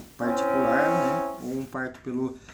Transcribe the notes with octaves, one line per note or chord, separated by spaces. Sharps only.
C4 C#4 E4